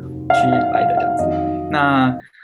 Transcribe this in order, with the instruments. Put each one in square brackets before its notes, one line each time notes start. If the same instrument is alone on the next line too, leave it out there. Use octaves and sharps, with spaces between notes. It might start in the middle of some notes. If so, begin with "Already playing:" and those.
Already playing: [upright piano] F1 D#2 F#3
F5
F5
F5
F5
F2 D#3 F#3 D#5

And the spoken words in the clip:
去来的这样子。那